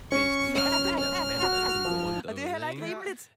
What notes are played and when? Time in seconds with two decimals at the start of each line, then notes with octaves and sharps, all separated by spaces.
0.11 C#4 C#6
0.55 C#4 F6
0.98 C#4 F6
1.42 F#4
1.85 F3